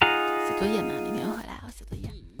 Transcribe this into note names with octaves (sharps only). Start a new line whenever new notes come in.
D#4 F4 G#4 F#5 A#5